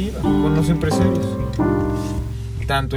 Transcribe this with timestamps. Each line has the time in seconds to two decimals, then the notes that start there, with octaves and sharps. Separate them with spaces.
0.24 D3 G3 D4
0.91 A2 G3 C4
1.59 D#3 G3 D4 F4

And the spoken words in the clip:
iba con los empresarios. Tanto